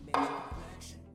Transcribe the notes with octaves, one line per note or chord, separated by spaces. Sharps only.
C#3